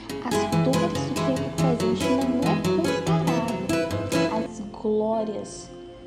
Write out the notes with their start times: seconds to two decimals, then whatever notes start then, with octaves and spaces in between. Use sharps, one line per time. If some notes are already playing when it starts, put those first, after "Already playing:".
0.09 C#3
0.31 G#3 E4 G#4
0.52 E3
0.73 G#3 E4 B4
0.95 C#3
1.16 E3 G#3 E4
1.36 C#3
1.58 E3 G#3
1.80 F#3
2.00 C#4 E4 B4
2.21 E2
2.42 E3 G#3
2.64 F#3
2.84 C#4 G#4 B4
3.07 E3
3.27 B3 E4
3.48 F#3
3.69 E4 B4
3.91 G#2
4.12 E3 C#4 E4 B4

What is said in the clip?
as dores do tempo presente não é comparado às glórias